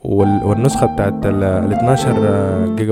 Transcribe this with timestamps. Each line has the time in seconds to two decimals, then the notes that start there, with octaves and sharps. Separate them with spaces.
0.19 D#2 G5
0.46 D#3 A3 C4
0.71 D#2 G5
0.96 D#3 A3 C4
1.22 D#2 D#5
1.47 D#3 A3 C4
1.72 D#2 F5
1.86 G4
1.98 D#3 A3 C4 A4
2.11 A4
2.24 C3
2.49 F3 A3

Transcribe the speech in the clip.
والنسخة بتاعت ال 12 جيجا